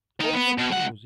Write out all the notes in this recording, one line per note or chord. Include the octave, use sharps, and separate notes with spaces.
D#3 D#4
B3
B2
C#2 F#5